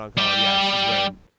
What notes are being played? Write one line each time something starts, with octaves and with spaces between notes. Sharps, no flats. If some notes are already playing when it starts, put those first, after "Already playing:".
G3 G4